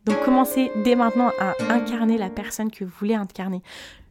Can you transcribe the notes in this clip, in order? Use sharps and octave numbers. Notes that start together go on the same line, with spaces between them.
C#4 D4 E4 G#4
C5
A3 A#3 D4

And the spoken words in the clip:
Donc commencez dès maintenant à incarner la personne que vous voulez incarner.